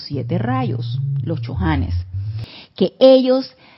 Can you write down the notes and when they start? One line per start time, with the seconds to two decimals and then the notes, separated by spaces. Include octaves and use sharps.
0.13 A#2
0.32 A#2
0.49 A#2
0.61 C#3
0.67 A#2
0.94 C#3
1.20 A2
1.38 A#2
1.56 E2
1.73 F2
1.87 F2
2.14 G2
2.26 A2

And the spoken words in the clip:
siete rayos, los chohanes, que ellos